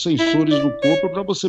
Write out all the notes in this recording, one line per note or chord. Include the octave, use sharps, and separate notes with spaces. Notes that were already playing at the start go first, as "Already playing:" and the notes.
E4
D5
C#5